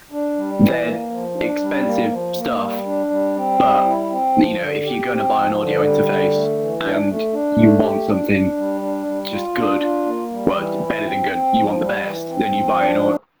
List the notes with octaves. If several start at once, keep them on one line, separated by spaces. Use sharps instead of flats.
D4
G3
E3
A#3
F3
D4
G3
A#3
F3
A#3
G3
D4
G3
C4
G3
E4
C4
F3
D3
G4
C4
F3
D3
G3
D3
A3
E3
D4
A3
D4
A3
G4
D4
D4
G3
D4
G3
F4
D4
F4
A#3
G3
E3
E4
C4
C4
F3
G3
E3
C4
F3
D4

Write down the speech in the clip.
They're expensive stuff, but you know if you're going to buy an audio interface Yeah. and you want something just good, well, better than good, you want the best, then you buy an au-